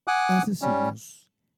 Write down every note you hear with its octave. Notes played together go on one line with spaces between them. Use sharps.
F#5 G#5 D6 D#6 F#6
G3 C#4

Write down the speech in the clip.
asesinos,